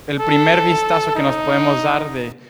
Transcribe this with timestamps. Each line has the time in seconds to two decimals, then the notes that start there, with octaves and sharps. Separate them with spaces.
0.20 A4
1.15 D#4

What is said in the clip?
primer vistazo que nos podemos dar de